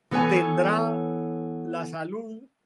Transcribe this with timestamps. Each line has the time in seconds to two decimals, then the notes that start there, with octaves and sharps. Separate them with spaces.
0.11 E3 B3 A4 C#5 G#5